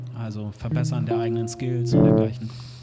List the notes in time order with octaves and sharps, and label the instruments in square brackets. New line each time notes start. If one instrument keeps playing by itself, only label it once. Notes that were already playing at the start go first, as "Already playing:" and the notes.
[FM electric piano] D#3
F4
[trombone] A2 [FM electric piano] C#3 F3 D4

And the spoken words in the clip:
Also Verbessern der eigenen Skills und dergleichen.